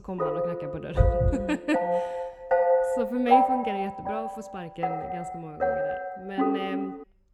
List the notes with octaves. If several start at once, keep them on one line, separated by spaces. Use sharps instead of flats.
F4 A4 C5 F5
F4 A4 C5 F5
C5 F5 A5
C5 F5 A5
A#4 D5 G5 B5
A#4 D5 G5 B5
A#4 C#5 F#5
A#4 C#5 F#5
C#4 F#4 A4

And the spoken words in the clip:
kom han och knackade på dörren. Mm, mm. så för mig funkar det jättebra att få sparken ganska många gånger där. Men, eh,